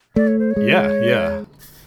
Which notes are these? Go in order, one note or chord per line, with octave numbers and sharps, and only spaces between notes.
A3 D5
C#5
C5
C#5
G#3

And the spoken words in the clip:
Yeah, yeah.